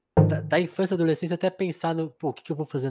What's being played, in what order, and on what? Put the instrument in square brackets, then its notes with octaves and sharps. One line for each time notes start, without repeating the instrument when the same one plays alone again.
[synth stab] G#2 D3 D#3 F3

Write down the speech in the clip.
da, da infância e adolescência até pensar no, pô, o que, que, eu vou fazer